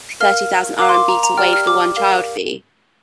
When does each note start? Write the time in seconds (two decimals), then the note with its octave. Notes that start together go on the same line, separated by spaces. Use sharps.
0.20 A#4 F5 F6
0.79 A#4 F5 D6
0.89 C6
0.94 D6
1.08 A#5
1.23 A#5
1.37 G4 D5 G5 F6
1.53 F6
1.67 D6
1.96 A#4 F5